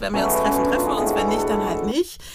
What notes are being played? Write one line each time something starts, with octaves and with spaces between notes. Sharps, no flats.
B2 F#3 A3 C#4
B3
B3
C#4
C#4
D4
F4
G#4
A2 G#3
F#4
A4
B4
A4
A4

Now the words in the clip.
Wenn wir uns treffen, treffen wir uns. Wenn nicht, dann halt nicht.